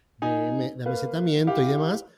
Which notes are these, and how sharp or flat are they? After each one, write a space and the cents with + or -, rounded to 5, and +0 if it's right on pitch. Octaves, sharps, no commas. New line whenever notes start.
D#4 +0 G#5 +0
A#3 -15 B4 +10 F5 +0
E4 +0 G4 +0 F5 +30